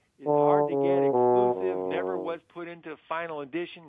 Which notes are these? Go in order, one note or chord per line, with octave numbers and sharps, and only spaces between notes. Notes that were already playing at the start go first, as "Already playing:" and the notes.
D3
C#3
B2
F#2